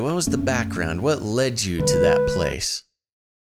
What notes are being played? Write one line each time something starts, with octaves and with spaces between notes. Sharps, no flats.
F#2 A3 C#4
D3 G#3 B4